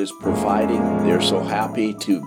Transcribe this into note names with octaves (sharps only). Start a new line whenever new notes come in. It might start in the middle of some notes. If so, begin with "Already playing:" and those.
A1 E2 F3 G#3 A#3 C#4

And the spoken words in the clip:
is providing. They are so happy to